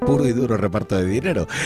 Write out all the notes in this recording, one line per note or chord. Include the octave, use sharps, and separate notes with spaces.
B3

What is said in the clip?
puro y duro reparto de dinero.